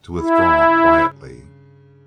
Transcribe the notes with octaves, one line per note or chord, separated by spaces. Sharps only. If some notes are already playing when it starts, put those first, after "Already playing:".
E4